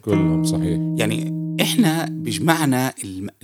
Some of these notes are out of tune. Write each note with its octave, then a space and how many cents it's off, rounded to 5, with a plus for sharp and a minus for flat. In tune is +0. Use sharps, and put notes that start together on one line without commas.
E3 -10 D#4 +0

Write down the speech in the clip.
كلهم صحيح. يعني إحنا بيجمعنا الم...